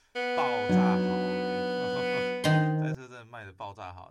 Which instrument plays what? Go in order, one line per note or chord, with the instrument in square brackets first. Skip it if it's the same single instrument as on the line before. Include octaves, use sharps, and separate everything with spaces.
[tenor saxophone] B3
[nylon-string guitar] F#3 D4 D#4
[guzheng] D#3 C6 [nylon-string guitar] C5 D#5